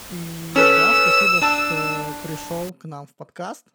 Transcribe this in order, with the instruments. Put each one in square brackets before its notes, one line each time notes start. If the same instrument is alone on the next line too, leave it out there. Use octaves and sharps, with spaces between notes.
[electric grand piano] C#4 A4 B4 [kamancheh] E6
[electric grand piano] D4 A5